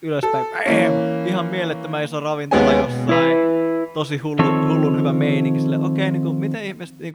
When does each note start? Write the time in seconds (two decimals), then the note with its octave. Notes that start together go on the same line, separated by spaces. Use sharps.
0.23 A4
0.66 E3 A#3 C#4
2.51 D#2 G#3 B3 C#4 G#5
3.09 E4 B4
4.39 D#3 F3 C4 A4 C#5